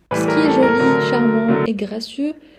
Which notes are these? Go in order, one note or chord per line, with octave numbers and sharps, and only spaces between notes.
A2 E3 G3 B4
A#4
A4
A#4
D3 F#3 A3 A#4
D3 F#3 A3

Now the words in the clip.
Ce qui est joli, charmant et gracieux